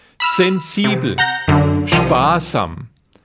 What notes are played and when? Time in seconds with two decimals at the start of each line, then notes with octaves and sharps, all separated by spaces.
0.20 B5 E6 F6
0.84 C3
1.18 F#5 A#5 G6 A#6
1.48 F#2 D3
1.92 C2 D#3 F3 D#7